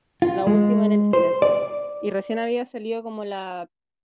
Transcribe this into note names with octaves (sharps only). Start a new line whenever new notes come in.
F4
G#3
C5
D5